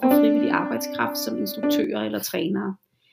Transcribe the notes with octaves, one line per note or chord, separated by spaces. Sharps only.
C4
D4
D4